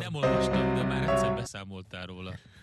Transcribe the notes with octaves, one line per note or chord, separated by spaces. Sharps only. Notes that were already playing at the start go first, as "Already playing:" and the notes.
C2 C3 F#3 C5 D#5
C2 C3 F#3
C2 C3 F#3
C2 C3 F#3 C#5 E5